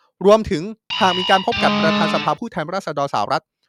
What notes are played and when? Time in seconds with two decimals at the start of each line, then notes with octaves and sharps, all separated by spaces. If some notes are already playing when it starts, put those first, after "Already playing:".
0.91 A#5 B5
1.52 D3 G#3 G4
1.89 D4 A4